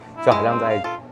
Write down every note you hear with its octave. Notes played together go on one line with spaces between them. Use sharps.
E4
G#3
C4
F5
F4 A4